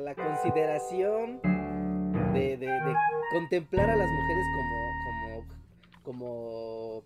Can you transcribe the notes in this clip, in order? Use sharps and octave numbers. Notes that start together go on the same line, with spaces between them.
G4 A4 B4 C5 D#5 F#5
D2 F#3 G#4 E5 C7 E7
G1 D#2 B2 D#3 D#7
G5
D#3
G#5
D#3
A#5
D#1 A#2 A#5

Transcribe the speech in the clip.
la consideración de, de, de contemplar a las mujeres como, como, como